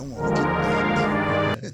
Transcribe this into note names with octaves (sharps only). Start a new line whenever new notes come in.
D#2 D3 F3 G#3 A#4
F5
G2 D#3 G#3 D5